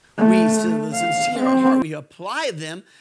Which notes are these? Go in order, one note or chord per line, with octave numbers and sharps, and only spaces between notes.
A3
F5
C4